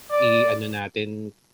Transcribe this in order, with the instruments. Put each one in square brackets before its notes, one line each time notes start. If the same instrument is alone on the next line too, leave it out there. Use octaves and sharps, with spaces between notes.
[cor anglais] D5